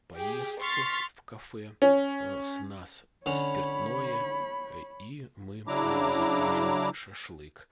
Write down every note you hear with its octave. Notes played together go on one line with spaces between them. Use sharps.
G4 G#4 G5
C6 C#6 F6 A6 B6
C#4
D3 C#4 C#5 B5
C#3 F#3 D4 E4 A#5 D6